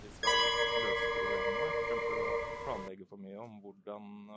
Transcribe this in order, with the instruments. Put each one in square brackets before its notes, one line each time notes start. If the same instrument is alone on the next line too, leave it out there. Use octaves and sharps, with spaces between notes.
[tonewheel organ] A#4 D5 C6 [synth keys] B5 G#6